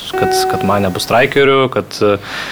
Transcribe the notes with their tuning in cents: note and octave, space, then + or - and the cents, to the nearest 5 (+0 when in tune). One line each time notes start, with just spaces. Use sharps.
F#4 +25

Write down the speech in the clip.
kad, kad man nebus strikerių, kad e,